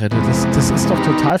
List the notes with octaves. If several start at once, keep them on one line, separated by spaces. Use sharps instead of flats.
F2 C3 E3 G#3 B3
D#3 G3 B3 D#4 G4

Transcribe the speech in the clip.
retten. Das, das ist doch total